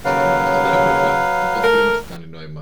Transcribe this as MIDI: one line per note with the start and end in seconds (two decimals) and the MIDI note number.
0.05 1.25 39
0.05 1.25 49
0.05 1.66 54
0.05 1.66 71
0.05 1.66 77
1.63 1.95 57
1.63 1.95 70